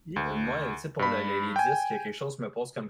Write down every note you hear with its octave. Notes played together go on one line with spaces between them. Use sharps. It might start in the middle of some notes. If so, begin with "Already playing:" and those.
D2
G2 B5
G5 G#5